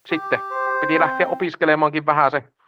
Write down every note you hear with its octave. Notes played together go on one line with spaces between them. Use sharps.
G4
C5
C4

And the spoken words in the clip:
sitten piti lähteä opiskelemaankin vähän se